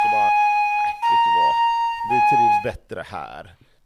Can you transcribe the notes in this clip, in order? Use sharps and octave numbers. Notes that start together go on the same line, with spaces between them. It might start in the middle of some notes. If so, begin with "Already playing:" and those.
Already playing: G#5
A#5
G#5